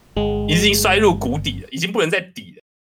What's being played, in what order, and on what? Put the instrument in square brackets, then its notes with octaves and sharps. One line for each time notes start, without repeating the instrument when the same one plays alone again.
[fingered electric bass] G1 [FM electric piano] G#3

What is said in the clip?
已经摔入谷底了，已经不能再抵了。